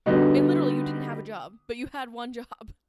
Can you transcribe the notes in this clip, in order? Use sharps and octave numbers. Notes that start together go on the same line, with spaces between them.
D3 G3 B3 D#4 F#4